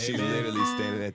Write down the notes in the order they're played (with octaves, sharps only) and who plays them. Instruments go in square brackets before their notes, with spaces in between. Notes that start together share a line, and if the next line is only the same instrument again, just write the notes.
[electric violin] D#4
[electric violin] B3 A6 [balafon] C#6 D6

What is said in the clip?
she's literally standing at